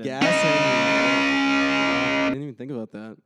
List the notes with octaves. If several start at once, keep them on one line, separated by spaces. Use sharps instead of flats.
C#4 D#5